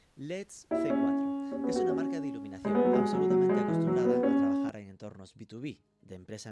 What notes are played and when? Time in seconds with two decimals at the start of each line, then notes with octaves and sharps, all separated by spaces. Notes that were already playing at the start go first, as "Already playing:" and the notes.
0.71 E4
0.90 C#4
1.52 C#4
1.64 B3
1.76 F#4
1.89 C#4
2.65 G#3
2.75 B3
2.85 F#3
2.93 G#3
3.13 F#3
3.30 F#3
3.49 G#3
3.68 E3
3.87 F#3
4.05 B3
4.23 C#4